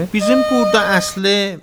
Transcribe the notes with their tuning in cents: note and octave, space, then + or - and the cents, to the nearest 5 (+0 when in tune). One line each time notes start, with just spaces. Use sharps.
D#5 -25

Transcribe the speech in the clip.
Bizim burada əsli